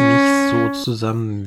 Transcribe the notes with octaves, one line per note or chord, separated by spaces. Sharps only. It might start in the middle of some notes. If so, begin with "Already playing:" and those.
Already playing: C#4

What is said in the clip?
nicht so zusammen,